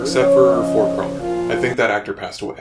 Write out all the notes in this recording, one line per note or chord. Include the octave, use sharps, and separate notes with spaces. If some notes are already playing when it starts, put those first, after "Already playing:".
Already playing: C#3 F3 C#4
C#5
D#5
A#2 F3 A#3 F4